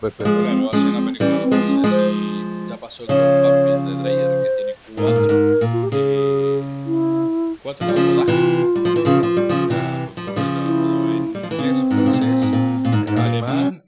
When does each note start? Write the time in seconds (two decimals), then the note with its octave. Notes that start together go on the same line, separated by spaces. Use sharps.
0.20 G3
0.25 F3 G#3 G#4
0.49 C4
0.73 F3 G#3 C#4
0.96 C4
1.20 E3 G3 C#4
1.43 C4
1.51 F3 G#3
1.67 C#4
1.83 F3 G#3
1.91 C5
3.08 C#3 F3 C#5
4.04 C5
4.97 G#2 A#4
5.07 A#2
5.16 G#2
5.29 G#2
5.61 A#2
5.73 F4
5.83 G4
5.92 C#3 G#4
6.86 E4
7.81 F3 F4
7.88 G3
7.96 C#3 F3
8.28 C3 E3
8.76 G3
8.85 F3
8.96 E3
9.05 C#3 F3
9.23 F3
9.37 G3
9.49 C#3 F3
9.70 C3 E3
10.17 F3
10.27 G3
10.36 C#3 F3
10.64 E4
11.35 G3
11.43 F3
11.51 E3
11.58 C#3 C4
11.91 G#2
11.97 E3
12.06 C#3
12.13 C3
12.21 A#2
12.42 G#2
12.53 A#2
12.85 A#2
12.92 G#2
13.07 G#2
13.16 A#2
13.47 C3 C#4